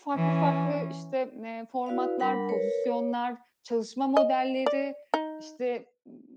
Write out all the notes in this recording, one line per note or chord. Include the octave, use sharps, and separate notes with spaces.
E3 C#4
E4 F#4 B4 D5 F5
G3 D4 A#4 F#5 B5
A#4 B4 C#5
C#5
D#5
D5
D#4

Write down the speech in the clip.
farklı farklı işte e, formatlar, pozisyonlar, çalışma modelleri, işte